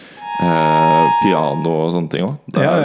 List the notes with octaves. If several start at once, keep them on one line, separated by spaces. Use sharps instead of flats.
G#5 A#5